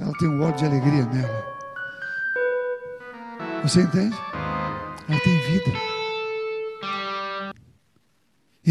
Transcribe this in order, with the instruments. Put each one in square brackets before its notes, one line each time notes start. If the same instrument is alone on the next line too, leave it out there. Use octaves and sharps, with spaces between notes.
[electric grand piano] D6 F6 C#7
[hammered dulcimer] D3 B3 [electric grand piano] C4 A4
[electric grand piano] D#4 G#4 [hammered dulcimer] E4 G4
[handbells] C#5
F#6
G6
B4
[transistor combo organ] B3
A#3
E3 F#3 A3 E4
G3
C#5 D5 A5
D#2 G#2 B3 C4 D#4 F4
[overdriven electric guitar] B4
A4
G3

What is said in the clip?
ela tem um ódio de alegria nela. Você entende? Ela tem vida. E